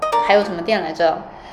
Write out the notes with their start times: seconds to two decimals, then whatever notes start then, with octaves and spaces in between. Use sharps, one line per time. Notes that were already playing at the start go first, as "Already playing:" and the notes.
0.02 D#5
0.12 D3 A#4 D5
0.42 F3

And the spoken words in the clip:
还有什么店来着？